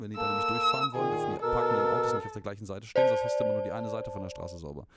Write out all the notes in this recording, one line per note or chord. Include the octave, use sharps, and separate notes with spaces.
A#3 A4 E6
A#2 D#3 G#4
B2 A4 A#4 E6
C5 D5 A5